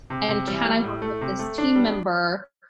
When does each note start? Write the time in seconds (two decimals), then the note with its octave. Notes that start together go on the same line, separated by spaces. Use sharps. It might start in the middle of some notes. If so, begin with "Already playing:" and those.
0.10 C3
0.28 C3
0.48 G3
0.66 G3
0.84 A2
1.02 A3
1.21 C3
1.39 A3
1.58 D4
1.76 G3